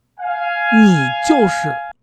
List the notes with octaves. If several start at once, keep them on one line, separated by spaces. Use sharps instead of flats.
F5 G#5